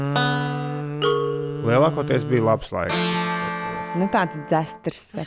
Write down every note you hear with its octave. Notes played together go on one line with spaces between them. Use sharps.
B3
G#4 A#4 C#6
F3 A3 D4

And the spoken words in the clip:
Lielākoties bija labs laiks, cik es atceros. Nu, tāds dzestrs Nu jā.